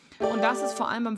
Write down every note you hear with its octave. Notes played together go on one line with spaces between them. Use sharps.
A3 G4 D5